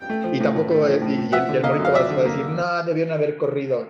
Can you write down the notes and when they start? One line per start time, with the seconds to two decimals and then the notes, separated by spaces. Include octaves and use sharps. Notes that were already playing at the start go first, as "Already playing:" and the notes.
Already playing: G5
0.10 A3
0.24 F3
0.40 A2
0.55 A2
0.71 A3
0.86 F3
1.02 A2
1.18 A2
1.32 F3 E5 F#5
1.49 D3
1.63 A#3 D#5 F5
1.79 F#2
1.85 F5
1.94 F3 D5 E5
2.10 D3
2.25 A#3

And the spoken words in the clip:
Y tampoco, y, el, Morito va, a decir, no, debieron haber corrido.